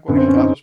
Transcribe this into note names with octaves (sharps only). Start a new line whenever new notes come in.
F#2 D3 B3
C4
C#4
D#4